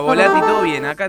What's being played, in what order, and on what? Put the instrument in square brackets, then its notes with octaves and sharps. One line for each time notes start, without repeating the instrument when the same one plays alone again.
[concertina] C4
A3
G4
D#4
A4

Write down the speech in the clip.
Volati? ¿Todo bien? Acá